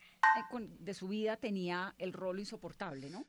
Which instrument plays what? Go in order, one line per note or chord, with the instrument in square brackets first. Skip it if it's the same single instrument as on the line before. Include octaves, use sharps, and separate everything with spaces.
[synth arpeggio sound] A5 C6 F#6 G6 A#6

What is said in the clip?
eh, con- de su vida tenía el rol insoportable, ¿no?